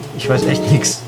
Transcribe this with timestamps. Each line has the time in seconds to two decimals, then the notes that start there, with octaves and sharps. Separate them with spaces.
0.24 G#4
0.30 A4
0.36 F#3
0.42 D#4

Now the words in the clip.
ich weiß echt nichts.